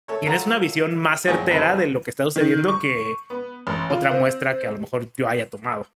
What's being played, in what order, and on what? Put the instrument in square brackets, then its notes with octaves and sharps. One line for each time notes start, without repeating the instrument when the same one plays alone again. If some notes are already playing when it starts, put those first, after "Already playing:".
[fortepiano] A3 A4 C#5
[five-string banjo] F4 F#4 A#4
[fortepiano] F#2 A#2 F3 [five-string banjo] G4 G#4 C#5
[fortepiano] F2 C3 [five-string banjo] E4 A4 B4
[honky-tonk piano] D#3
C#6
B3
A1
F4
C4